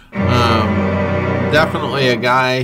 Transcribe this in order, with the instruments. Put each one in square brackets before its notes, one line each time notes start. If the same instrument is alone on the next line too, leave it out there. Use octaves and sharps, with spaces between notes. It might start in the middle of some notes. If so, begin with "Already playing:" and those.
[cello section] F#2 B2 D#3 G3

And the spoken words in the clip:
um, definitely a guy